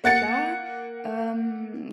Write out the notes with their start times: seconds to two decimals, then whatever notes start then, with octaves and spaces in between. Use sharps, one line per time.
0.04 A#3 F#5 A6 C#7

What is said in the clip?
klar. Ähm,